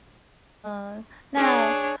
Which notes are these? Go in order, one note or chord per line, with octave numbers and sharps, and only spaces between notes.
D4 G#4 C#5